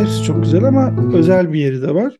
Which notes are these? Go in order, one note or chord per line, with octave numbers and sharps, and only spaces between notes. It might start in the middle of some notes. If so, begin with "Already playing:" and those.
Already playing: A2 E3 A4
A2 E3
B2 F#4